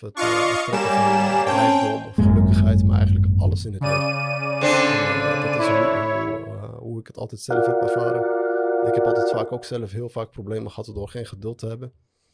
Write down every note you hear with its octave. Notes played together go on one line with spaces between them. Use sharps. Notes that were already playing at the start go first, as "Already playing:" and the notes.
D4 F4 D5 D#5 F5 C#6
G3 A#3 D4 C#5 G#5 E7
C4 C#4 G5 A5
G#1 F#2 A#2 G#3
C#3 D5 D#7
D3 C4 D4
E4 C#5
F4 F#4 A#4 D5 F5 F#5